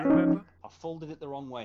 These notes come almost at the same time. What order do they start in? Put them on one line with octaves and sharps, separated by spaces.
C#4 D#4 F3